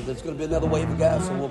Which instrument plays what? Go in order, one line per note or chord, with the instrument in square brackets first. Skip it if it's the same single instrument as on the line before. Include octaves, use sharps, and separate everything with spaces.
[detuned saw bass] C2
[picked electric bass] E2 E3 [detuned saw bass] A#2
[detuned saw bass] A#2
F#3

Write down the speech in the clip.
there's going to be another wave of guys, so we'll